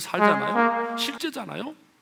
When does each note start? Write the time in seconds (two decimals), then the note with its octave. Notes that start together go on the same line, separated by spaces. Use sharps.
0.20 G#3
0.55 A#3